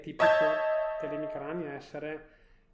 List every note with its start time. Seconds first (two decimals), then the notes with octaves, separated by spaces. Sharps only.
0.19 C#5 D#5 E5 A5 G6 G#6